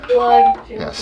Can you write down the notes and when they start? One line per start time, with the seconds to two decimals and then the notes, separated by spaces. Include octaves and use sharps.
0.09 B4
0.19 C#6
0.30 G5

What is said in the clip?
Plug. Yes.